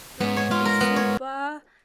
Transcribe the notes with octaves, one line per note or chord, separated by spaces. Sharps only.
G#2 B3
C#5
G#2 F4
A#4
B3
C#5